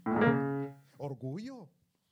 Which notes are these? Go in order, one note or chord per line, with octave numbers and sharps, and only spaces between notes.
A2
A#2
G#2
A#3
C#3